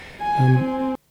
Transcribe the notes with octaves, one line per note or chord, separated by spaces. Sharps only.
G#5
C4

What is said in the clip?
Um,